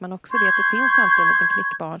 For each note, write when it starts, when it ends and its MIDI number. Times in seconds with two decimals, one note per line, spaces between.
0.31 1.73 84
0.31 1.73 85
0.31 1.73 91
0.31 1.73 92